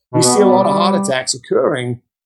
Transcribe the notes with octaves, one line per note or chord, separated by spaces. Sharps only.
B2
B3
G3